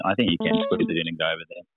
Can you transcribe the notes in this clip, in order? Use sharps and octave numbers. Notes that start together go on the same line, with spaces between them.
A3
A3
C#5
A3